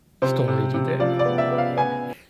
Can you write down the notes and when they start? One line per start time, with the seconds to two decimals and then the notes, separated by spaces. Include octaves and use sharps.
0.22 C3 C5
0.48 C3
0.74 C3
0.99 F3 D5
1.19 D5
1.25 B3
1.38 E5
1.51 B3
1.58 F5
1.77 B3 G#5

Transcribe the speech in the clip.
人の入りで